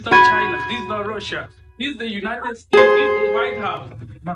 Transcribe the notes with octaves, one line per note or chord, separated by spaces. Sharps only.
F#4 B5 G#6 D#7
G#4 C5